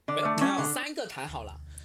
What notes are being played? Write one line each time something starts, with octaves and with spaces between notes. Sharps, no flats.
D3 D5
A3
C#4
D3